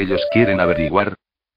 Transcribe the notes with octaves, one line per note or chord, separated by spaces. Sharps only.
C5
D5
E5
D5
D5